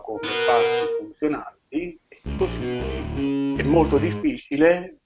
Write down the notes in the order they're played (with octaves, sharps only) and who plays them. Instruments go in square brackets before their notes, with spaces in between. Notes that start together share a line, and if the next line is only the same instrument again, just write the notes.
[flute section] A#4
[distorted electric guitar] B3 F#4
[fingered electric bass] C#2
A#1
B2
C2
D1
C#3
D2
C#2
G#2